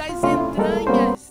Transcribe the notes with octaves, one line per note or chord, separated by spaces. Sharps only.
F4
C3 A3 C#4 D4 F4
E4
G3 G#3 A#3 A4 A#4
G3 A#3 B3 C#4 C5